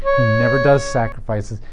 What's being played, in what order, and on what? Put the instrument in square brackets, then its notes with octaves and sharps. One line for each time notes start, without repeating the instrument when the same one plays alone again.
[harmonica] C#5